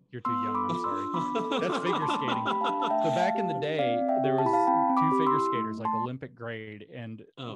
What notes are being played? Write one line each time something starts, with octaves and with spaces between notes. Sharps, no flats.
B3 C6 E6
A4
B5 D6
F4
C6 E6
D4
B3 B5 D6
A4
F4 D6
C6
D4
B5 D6
D6
A3 A5 C6
A3
G5 B5
G4
B5
F5 A5
D4
A5
A3 E5 G5
A3
F5 A5
G4
D4
C4 D5 F5
C4
E5 G5
G4
A5
E4 B5
F5 A5
C4 G5 B5
C4
B5 D6
G4
C6 E6
E4
A3
A3
A5 C6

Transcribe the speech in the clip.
you're too young. I'm sorry. That's figure skating. So back in the day, there was two figure skaters, like Olympic grade, and oh.